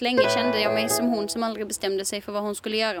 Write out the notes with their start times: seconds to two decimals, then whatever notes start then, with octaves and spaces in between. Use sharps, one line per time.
0.17 C5
0.23 A2 B4
0.44 E3
0.65 A2 G#4
0.85 E3
0.90 G#4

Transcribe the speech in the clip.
Länge kände jag mig som hon som aldrig bestämde sig för vad hon skulle göra